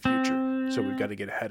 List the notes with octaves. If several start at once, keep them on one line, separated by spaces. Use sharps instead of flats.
C4